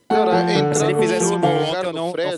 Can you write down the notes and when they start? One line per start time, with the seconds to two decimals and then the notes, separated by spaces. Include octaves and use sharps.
0.10 A3 F#5
0.32 F3
0.55 D3
0.77 D3
0.99 A3
1.20 F3
1.42 D3 F5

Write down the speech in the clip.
Cara, Mas se entrar ele o fizesse Jô gol no ontem, eu não, Fred, não